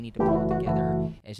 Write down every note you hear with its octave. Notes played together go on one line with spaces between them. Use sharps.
F#1 F#2 E3 A3 G4
E4
F#4
F#4
F#1 F#2 E3 A3 F#4